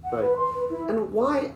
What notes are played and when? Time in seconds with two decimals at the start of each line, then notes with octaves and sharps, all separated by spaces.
0.04 F#5
0.20 B4
0.36 C6
0.54 B4
0.70 E4